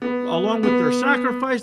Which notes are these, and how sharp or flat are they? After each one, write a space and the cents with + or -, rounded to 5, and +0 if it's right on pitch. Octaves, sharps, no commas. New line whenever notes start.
B3 +0
B3 +0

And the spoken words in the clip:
along with their sacrifice.